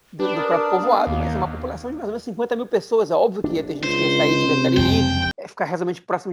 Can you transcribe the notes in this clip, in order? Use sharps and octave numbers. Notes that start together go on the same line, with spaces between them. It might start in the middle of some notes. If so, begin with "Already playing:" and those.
D4 G4 B4
A#4 D#6
B3 F5
D#2 A#3
D4
C#2 C5
C3
F#1 F2 G#3 G5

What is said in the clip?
do, do, próprio povoado, mas é uma população de mais ou menos 50 mil pessoas. É óbvio que ia ter gente que ia sair de Betarilita, é, ficar razoavelmente próximo